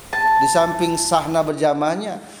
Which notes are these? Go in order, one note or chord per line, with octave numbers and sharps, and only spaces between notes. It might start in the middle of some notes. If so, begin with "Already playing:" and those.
A5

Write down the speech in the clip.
di samping sahna berjamaahnya